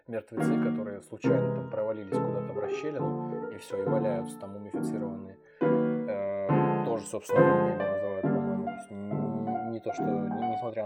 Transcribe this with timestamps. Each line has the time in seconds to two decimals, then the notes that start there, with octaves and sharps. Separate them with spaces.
0.37 D#3 F#3 A#3
1.24 C3 E3 G#3 A#4
2.12 C3 E3 G#3 A4
2.55 G#4
2.64 G4
2.72 G#4
2.99 D3 F3 A#3 A4
3.32 A4
3.42 A#4
3.70 B4
3.78 A#4
3.86 D3 F3 A#3 A4
4.73 D#3 F#3 A#3
5.61 D#3 F#3 A#3 B4
6.49 D3 F3 G#3
7.29 B4
7.36 D3 F3 G#3 C5
7.80 D5
8.23 D3 G3 A#3 E5
8.67 F5
9.11 D3 G3 A#3 E5
9.47 F#5
9.54 F5
9.89 F5
9.97 D#3 G3 A#3 F#5
10.31 G5
10.42 F#5